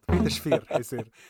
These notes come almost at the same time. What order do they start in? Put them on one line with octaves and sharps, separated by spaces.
E2 F3 C#3 A3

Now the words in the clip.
في تشفير حيصير